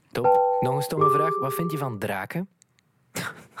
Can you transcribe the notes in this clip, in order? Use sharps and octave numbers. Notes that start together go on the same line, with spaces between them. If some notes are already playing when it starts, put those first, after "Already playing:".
B4 G5 A5
G4 G#4 D6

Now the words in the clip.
Top. Nog een stomme vraag. Wat vind je van draken?